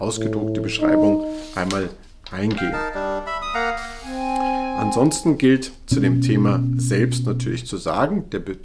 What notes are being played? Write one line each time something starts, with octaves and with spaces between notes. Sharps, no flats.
A2
D#4
F5 G5
D#4 A#4 A5
G3 D4
E5 B5
D#6
A#3 F5 F#5 A#5
C4 G#5
B2 C#4